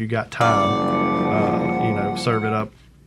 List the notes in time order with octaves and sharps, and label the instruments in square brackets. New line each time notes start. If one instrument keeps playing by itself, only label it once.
[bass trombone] F#1 [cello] F3 G3 [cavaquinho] D5 [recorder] F#5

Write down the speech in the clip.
you got time. Uh, you know, serve it up